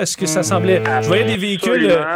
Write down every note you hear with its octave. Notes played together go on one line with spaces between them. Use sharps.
D#3
A2